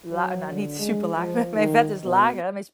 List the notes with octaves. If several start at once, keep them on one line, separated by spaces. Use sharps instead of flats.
F#3
D3
G#3
F3
D#3
B2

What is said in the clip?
Nou, niet super laag, mijn vet is lager.